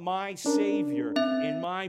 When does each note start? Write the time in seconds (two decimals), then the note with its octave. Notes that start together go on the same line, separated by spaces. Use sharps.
0.45 C#4 D4 A#4
1.16 C4 E5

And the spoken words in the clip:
my Savior in my